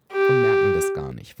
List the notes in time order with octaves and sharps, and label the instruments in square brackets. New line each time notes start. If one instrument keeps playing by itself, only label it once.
[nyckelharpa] G4